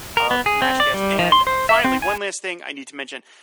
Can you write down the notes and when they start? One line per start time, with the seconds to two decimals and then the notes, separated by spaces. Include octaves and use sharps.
0.17 A#4
0.31 B3
0.46 G#4
0.62 C4
0.80 D5
0.94 G3
1.19 F3
1.32 C6
1.47 C5
1.69 E5
1.84 C4
2.02 G#5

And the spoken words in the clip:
of Mashcast. And finally, one last thing I need to mention.